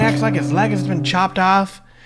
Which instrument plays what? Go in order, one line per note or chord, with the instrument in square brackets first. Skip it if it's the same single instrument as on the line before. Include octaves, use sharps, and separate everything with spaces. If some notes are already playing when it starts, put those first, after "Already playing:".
[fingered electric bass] C3 D4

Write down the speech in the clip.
acts like his leg has been chopped off.